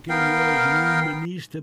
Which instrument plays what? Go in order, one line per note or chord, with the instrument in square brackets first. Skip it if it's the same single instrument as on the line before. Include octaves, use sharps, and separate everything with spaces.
[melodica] B3 A#4 F5 G5